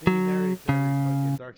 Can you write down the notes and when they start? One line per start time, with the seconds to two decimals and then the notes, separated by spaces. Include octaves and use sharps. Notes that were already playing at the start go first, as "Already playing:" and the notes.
0.07 F#3
0.69 C#3